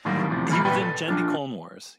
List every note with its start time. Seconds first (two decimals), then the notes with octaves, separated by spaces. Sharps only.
0.05 A2 D#3 F#3 G3 A#3
0.28 E2 A2 C3 F3
0.49 E3 F3 A#3 A#4 B5
0.65 A#2 G3 B3 B4 G5 B5
0.81 A4
1.08 F3 D4 F4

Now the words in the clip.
He was in Genndy Clone Wars.